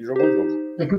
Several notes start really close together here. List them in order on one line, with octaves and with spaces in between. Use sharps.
G4 C5 D#4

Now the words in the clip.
e jogou o jogo. É que o